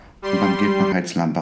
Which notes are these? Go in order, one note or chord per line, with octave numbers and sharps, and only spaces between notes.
G3 C6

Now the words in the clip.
und dann geht eine Heizlampe